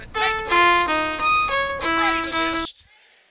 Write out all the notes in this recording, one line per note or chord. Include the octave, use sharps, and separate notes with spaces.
A4
F4
D#4
D#6
C#5
E4
E4